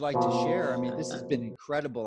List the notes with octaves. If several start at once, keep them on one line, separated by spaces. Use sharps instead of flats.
B2 F3 A#3